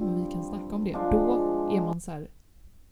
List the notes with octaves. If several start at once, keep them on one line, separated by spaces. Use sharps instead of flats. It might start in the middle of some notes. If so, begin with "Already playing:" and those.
Already playing: G2 F3 C4 F4
F3 G#3 D4 F4